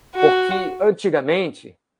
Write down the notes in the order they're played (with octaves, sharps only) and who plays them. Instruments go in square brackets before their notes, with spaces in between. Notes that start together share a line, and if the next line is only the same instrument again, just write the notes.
[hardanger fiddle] F#4